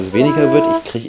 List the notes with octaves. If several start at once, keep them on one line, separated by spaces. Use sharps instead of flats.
B4
A3
E4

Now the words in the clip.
es weniger wird. Ich kriege